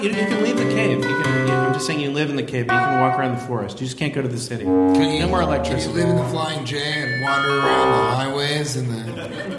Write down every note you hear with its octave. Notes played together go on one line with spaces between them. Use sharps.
G3
D4
C3
B4
C3
F#4
F#4
F#2
D#2
B2
A6 C#7
D#6 F6
C#6
C2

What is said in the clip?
You, you can leave the cave. You can. You, I'm just saying, you live in the cave, but you can walk around the forest. You just can't go to the city. Can you, no more electricity. Can you live in the Flying J and wander around the highways and the?